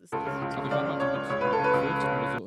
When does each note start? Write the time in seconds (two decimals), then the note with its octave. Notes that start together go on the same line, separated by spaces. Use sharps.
0.12 C#2 A4
0.26 C#3
0.42 C#2
0.57 C#3
0.71 C#3 D5
0.86 C#3
1.00 C#2 C#5
1.14 C#2
1.30 C#2 C#5
1.41 C#2 B4
1.53 A4
1.59 C#3
1.64 B4
1.73 C#2
1.88 C#3
2.03 C#3